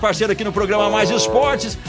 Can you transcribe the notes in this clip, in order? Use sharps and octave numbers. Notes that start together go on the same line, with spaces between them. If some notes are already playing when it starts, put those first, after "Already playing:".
A2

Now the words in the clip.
parceiro aqui no programa Mais Esportes.